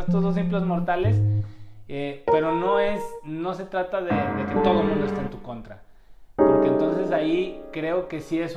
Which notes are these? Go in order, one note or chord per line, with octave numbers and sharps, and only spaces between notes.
F3
G#2
A#4
F#1 G#2
G3 G#3 D4 A4
G3 A3 C#4 D#4 G4 G#4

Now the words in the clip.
estos dos simples mortales eh, pero no es, no se trata de, que todo el mundo esté en tu contra. Porque entonces ahí creo que sí es